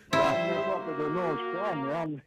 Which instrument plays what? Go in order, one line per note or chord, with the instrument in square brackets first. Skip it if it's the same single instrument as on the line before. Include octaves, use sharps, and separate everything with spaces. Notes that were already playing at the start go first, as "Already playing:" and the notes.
[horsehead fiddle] G3 E5 [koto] E4 [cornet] C5
[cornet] A#3 [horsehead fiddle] F#4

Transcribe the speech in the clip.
Da, am da. nepoate de 19 ani, am...